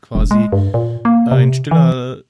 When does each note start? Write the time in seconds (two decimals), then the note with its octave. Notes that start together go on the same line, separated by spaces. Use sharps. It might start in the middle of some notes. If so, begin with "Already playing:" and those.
0.15 E1
0.31 G#3
0.52 G2
0.74 A#2
1.05 A#3
1.31 C3
1.71 E3